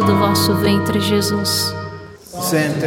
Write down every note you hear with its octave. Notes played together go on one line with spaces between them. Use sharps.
G2 D#3 E3 B3 E4 A#4 D#5 C#6